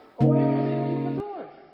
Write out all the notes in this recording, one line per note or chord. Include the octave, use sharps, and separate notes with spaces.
C#3 A#3 D#4